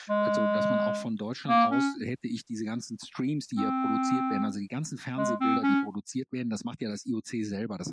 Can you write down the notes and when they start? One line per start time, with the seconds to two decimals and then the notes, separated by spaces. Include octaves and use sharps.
0.10 G#3
1.48 A#3
1.72 C#4
3.56 C4
5.17 G#3
5.41 C4
5.64 C#4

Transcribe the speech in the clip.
also dass man auch von Deutschland aus hätte ich diese ganzen Streams, die hier produziert werden, also die ganzen Fernsehbilder, die produziert werden, das macht ja das IOC selber, das